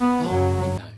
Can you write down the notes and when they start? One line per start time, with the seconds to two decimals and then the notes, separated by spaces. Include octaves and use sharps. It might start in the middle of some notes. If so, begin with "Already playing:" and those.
Already playing: B3
0.29 F#2 C#3 F#3